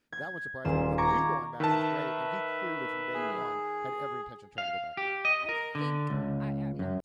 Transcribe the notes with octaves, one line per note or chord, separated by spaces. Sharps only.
G#6
D#1 F4 G#4 E7
A#5 C#6 D6 G#6 A#6
D#3 B4 E5 A5
G#4
F5
G4
D#5
A#4
D3
C#2
F#2